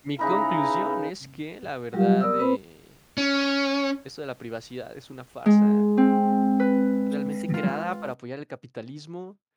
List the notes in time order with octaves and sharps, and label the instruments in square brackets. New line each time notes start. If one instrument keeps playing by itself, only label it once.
[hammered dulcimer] C#3 D#4 B4 [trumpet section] E4 A#5 B5
[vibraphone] F#3 G3 F4 G4 F5
B3 A#4 D5 D#6 E6
A#3 C4 B4 C5 B5
[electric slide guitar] C#4
[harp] G#3
C4
B4
F4